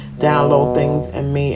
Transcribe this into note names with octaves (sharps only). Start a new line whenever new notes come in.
B2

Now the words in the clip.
download things in me.